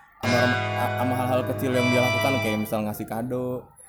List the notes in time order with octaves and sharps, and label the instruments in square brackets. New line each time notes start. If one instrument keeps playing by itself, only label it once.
[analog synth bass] G#2 [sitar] B2 E3 [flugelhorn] F#5
[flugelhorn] E5 [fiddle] B5 D6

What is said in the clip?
sama sama hal-hal kecil yang dia lakukan kayak misal ngasih kado